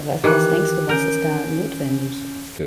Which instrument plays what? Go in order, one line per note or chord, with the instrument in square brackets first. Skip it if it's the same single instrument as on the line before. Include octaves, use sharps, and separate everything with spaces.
[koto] D#3 E3 [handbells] G4 F#6
[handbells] C#4 G6 D7 [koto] A#4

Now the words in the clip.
Was, was, denkst du, was ist da notwendig? Für